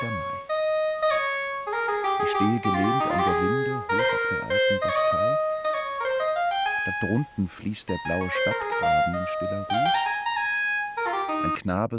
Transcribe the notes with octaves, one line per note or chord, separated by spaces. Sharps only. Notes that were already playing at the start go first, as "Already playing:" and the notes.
Already playing: C#5
D#5
D#5
C#5
G#4
A#4
G#4
G4
G#4
G4
G4
F4
G4
D#4
F4
G4
G#4
A#4
C5
A#4
C5
D#5
C#5
D#5
D#5
D#5
C#5
A#4
C5
D#5
F5
G5
G#5
A#5
G#5
C#5
C5
A#4
G#4
A#4
F5
D#5
G5
F5
G5
A#5
G#5
A#5
G#5
A#4
F4
G4
D#4